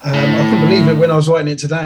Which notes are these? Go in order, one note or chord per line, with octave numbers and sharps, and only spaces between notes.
A2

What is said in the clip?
Um, I couldn't believe it when I was writing it today.